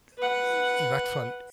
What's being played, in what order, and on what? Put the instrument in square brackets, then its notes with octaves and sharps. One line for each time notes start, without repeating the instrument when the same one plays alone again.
[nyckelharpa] B4 F#5